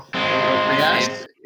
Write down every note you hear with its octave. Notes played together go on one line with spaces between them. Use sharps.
G#3 C4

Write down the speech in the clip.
europeas